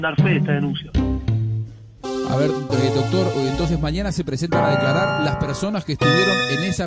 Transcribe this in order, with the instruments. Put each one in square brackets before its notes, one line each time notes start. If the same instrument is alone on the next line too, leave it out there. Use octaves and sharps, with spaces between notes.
[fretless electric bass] D3 D#3 F#3 G3
C2 G2 C4
A2
[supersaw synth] C4 G4
[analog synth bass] A2 [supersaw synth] C#4 A4 F5
[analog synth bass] A#1
[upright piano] A1 [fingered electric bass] C#3 B3 [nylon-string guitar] G3 [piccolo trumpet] F6
[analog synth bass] C3 [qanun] B3 D#5 [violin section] D#6 A6 A#6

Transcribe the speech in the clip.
dar fe de esta denuncia. A ver, eh, doctor, entonces mañana se presentan a declarar las personas que estuvieron en esa